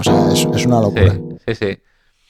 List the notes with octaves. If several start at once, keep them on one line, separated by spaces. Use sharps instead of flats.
D#3 F3 G#3 A#3 B3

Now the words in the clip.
O sea, es, es una Sí, locura. sí, sí.